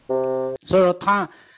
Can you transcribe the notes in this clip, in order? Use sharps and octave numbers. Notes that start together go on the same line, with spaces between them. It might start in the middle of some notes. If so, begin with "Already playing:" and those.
C3